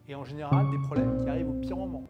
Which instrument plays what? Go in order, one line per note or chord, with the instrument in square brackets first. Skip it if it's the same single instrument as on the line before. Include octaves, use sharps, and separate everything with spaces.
[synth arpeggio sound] C#3 C#6
[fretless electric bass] B1 A#2 [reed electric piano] C4